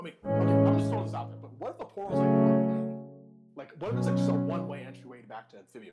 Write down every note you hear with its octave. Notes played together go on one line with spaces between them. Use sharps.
A2 E3 G#3 C#4
C#3 F#3 A3 C#4
B2 F#3 C#4